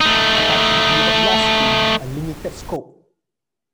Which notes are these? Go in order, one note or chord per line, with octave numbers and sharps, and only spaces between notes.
A3 D#4